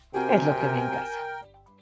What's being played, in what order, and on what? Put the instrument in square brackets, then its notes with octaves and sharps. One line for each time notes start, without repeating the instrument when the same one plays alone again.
[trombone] C3 [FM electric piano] C4 F#4 G4 [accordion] A#4 G5 [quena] G#5